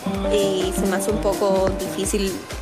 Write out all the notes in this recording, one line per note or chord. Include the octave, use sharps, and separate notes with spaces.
G3
D4
D#3
F4
G3
D4
D#3
F4
G3
D4
D#3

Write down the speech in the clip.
y se me hace un poco difícil